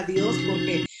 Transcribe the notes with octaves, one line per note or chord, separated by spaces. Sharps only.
C3 F3 C#4 D#4 F#4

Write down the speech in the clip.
a Dios porque